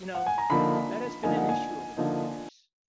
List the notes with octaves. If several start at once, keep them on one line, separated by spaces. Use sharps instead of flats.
F#5
G#5
A#5
D3 F3 A#3 D#4 B5
D3 F3 A#3 D#4 G#5
F#5
G#5
D3 F3 A#3 D#4